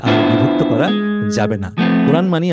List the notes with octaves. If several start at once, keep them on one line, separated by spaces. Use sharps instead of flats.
B3 D4 E4 F4 B4 C5
G#3
F3 A3 B3 C4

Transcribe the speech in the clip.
আর বিভক্ত করা যাবে না। কোরআন মানে